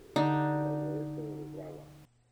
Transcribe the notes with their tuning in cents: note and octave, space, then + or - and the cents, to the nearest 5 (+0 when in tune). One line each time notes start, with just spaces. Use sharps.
D3 +0 D#4 +0 G4 +0